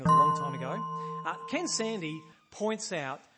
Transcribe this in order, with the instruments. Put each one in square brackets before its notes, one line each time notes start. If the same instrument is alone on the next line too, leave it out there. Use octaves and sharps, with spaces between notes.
[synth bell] E3 C6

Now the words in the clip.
It was a long time ago. Uh, Ken Sande points out